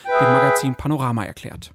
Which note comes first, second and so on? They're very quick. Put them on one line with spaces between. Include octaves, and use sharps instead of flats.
G5 B4 E5 G#4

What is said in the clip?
dem Magazin Panorama erklärt.